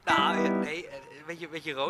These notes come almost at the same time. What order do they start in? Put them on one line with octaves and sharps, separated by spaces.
E4 D#4 G3 B3